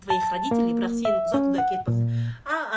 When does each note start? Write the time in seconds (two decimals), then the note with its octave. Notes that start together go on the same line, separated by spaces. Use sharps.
0.10 A5
0.51 A#3
1.05 E5
1.34 C#4
1.58 F#5
1.88 A#2